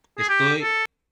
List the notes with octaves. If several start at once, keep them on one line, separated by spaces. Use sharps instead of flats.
G#4
G4
A4